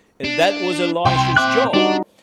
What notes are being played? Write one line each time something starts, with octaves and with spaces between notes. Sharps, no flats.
D4
C3 E4 G5 C6
A#2 C4 E5 D6 F#6
G3 D4 D#4 F#4 D5